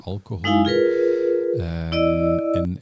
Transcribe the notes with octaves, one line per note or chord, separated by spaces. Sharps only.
G#3 D#4 E4 F5 G#5
F4 G#4 A#4 B4
E4 D5 D#5 E6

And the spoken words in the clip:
alcohol. Ehm, en,